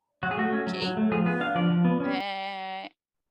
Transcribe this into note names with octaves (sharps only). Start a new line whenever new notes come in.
F#3 F#4
G#4
A3 F#4
C#4
F#3
F#3
A3
F3 G#4
B3 G#4
D4 F5
F3 D5
F3
B3
C#4